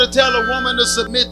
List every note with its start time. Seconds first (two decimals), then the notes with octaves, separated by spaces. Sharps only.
0.22 E6 G6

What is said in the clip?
to tell a woman to submit